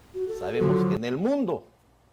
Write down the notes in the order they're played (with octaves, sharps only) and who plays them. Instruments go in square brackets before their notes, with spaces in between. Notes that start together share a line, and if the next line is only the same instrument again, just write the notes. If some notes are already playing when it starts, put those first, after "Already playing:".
[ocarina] F#4
A4
[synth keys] D3 F3 F#3 [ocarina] F#4